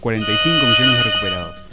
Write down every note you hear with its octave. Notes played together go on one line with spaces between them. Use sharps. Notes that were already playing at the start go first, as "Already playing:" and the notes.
D#5 F#6